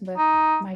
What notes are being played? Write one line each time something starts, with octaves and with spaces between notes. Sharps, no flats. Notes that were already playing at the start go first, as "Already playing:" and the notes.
D#4